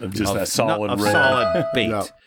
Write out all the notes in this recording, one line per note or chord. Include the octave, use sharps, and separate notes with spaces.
G#5
F#6
E5
D#6
E5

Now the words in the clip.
Of just that solid not- of red. solid bait, Yeah.